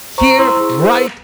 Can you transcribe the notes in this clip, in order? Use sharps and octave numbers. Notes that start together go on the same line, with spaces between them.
C5 A#5 C#6
E4 C6 E6
G#4
C5